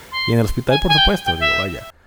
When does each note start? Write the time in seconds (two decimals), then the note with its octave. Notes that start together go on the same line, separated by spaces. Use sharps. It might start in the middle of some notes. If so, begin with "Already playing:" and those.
0.11 C6
0.69 G#5
0.88 G#5
0.97 G5
1.25 G5
1.40 E5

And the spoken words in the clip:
Y en el hospital, por supuesto, digo, vaya,